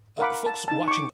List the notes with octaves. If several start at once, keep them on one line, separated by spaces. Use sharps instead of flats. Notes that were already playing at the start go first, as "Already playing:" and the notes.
A#4 F5 F#5 B5 D6
A5
D#4 A5
C#6 D6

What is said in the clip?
Uh, folks watching